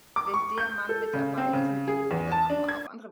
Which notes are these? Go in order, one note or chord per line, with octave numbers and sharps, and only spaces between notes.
D6
C#6
G6
A4
C#3
C4
C#3
G#4
E2
A5
D4
G#6